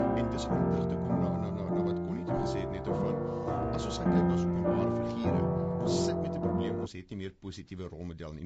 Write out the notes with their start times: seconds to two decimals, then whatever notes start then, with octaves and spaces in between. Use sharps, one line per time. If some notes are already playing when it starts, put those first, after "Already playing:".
Already playing: C2 A#2 G3 C4
0.50 F2 C3 A#3
1.09 F2 C3 G3
1.69 F2 F3 D4 F4
2.27 C2 C3 G3 D4 F4
2.87 G1 G2 F3 A#3 F4
3.46 C2 A#2 A#3 F4
4.05 F2 F3 C4
4.64 A#2 G3 D4
5.24 G1 F2 C3
5.83 F1 F2 C3 F3
6.42 G2 F3 A#3 F4